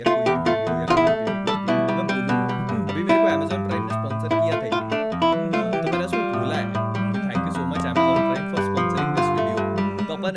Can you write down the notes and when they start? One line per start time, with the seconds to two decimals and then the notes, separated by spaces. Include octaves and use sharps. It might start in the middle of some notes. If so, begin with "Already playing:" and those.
0.06 A3 F4
0.26 E2 G4
0.46 A3 F4
0.67 E2
0.88 E2 F4
0.97 E4
1.07 A3
1.27 G3
1.47 G3 A4
1.68 B2 E4
1.88 G3
2.09 G3
2.29 B2
2.49 G3
2.69 G2
2.89 G3
3.09 G3 E4
3.29 G2
3.50 G2
3.71 A2
3.90 A2
4.10 A2
4.31 A2 E4
4.52 A3 F4
4.72 A2 F4
4.92 A3 D4
5.12 F2
5.22 E4
5.32 E3
5.53 A3 F4
5.73 E3 G4
5.87 G4
5.92 F2 F4
6.13 G3 F4
6.33 A2
6.54 G3
6.75 A2
6.95 G3
7.14 G3
7.35 F2
7.55 F2
7.75 F2
7.96 F2 E4
8.16 G3
8.36 G3
8.57 G2
8.77 F3
8.97 D3
9.17 G2 F4
9.38 A3
9.57 G2
9.78 G3
9.99 G3